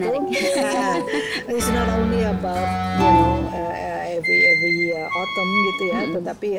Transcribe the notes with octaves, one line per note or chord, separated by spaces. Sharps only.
G5
F#4
C#5
C4
B5
B4
A4
C#2 F#2 A4 D5
F#2 F#3 F#5
D2 A#2 D4 E4 A5
C7
C#6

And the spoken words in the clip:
Menarik. Ah, It's not only about you know uh, uh, every every uh, autumn gitu ya, tetapi